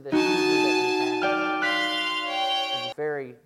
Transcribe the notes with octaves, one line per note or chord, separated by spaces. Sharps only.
D#4 F#4 G#5 A5
D5 G5 F6
F5 C6 F#6 B6
C#5 G5